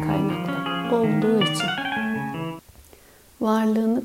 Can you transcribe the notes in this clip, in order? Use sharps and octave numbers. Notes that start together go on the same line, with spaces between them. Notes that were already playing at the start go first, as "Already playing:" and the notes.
Already playing: D#3
G3
F3
C#4
F3 G#4
A#3
D#3
B3
D#3 D5
F#3 F5
F#5
C#4 G#5
G5
A3 G#5
C#3
E3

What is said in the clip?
kaynaklı, olduğu için. Varlığını